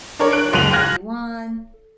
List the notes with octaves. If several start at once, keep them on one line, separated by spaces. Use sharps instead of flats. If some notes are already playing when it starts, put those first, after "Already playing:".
D4 A#4 C#5
F#6 D7
F#1 C#2 F#6 D#7 F7 F#7
F6 F#6 G#6 A#6